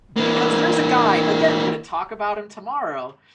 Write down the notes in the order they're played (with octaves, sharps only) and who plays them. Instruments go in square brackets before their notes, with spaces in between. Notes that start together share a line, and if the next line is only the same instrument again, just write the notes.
[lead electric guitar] E3 A#3